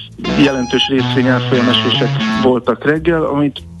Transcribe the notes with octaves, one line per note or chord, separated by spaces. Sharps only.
F4 B4
G#5 A5
B2
A2
C#3 G#4
A2